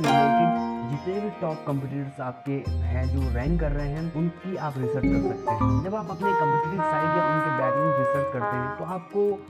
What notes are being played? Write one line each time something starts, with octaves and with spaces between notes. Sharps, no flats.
A#3 F4 G5
E2
C#2
G#1
D#1
A4
G1 C3 F3 G3 C#4 C#7
F#4 G4
F#4 D5 A5 C6
C#2 A2 C4 B5 D6
A#4
D#4
C#5
G#3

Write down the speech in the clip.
रिलेटेड जितने भी टॉप कंपटीटर्स आपके हैं जो रैंक कर रहे हैं, उनकी आप रिसर्च कर सकते हैं। जब आप अपने कंपटीटिव साइट या उनके बैकलिंग रिसर्च करते हैं तो आपको